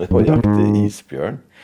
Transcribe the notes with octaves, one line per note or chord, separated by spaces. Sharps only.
F#2
A2
D#3
A#2
G#2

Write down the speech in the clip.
å, jakte isbjørn?